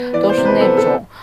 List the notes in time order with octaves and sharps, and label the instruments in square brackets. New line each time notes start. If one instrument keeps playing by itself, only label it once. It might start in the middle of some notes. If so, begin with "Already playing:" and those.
Already playing: [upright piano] B3
E3 D5
C5
C3
B4
B3 A4
A4